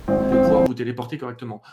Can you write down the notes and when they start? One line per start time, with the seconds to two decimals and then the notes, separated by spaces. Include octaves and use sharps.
0.08 G#1 C4
0.32 C4
0.44 F3